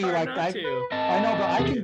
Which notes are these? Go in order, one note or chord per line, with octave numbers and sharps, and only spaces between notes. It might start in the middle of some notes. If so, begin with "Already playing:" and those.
B4
C4 A#4 D#5 A5
E2 C3 G#4 A4